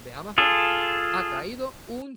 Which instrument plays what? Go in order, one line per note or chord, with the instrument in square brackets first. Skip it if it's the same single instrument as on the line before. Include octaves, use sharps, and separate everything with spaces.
[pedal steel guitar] F4 G#4 A4